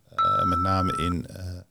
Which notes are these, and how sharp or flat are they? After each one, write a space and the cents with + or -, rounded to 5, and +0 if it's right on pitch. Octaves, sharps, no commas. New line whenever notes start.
E6 +10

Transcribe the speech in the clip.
Eh, met name in